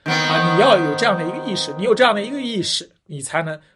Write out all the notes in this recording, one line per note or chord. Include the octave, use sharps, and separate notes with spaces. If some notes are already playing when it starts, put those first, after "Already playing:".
D#3 B3 C4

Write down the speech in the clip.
啊，你要有这样的一个意识，你有这样的一个意识，你才能